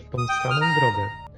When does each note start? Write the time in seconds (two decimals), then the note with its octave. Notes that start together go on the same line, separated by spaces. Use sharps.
0.18 D#6
0.29 G5
0.40 D#6
0.50 F6
0.61 A#5